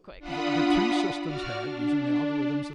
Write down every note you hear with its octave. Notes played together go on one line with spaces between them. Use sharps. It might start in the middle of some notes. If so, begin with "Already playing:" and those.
D4 F4 F#5 B5 D#6
F#4 D5 F6
D4